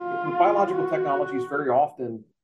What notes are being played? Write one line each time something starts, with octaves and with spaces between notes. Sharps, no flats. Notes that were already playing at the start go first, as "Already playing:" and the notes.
Already playing: F4
F#4